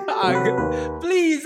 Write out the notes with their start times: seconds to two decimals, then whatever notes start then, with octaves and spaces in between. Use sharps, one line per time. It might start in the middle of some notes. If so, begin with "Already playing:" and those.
Already playing: F#4 G4
0.11 A4
0.23 C3 F#3
0.35 B4
0.58 D#2 B4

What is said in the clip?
dog. Please,